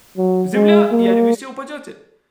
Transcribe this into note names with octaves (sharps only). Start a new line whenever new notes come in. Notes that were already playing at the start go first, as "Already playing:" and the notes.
F#3
G#3
A#3